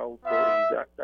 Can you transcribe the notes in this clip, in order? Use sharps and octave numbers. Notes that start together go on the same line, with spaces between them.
B3 F4 E5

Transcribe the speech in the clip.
autoridad,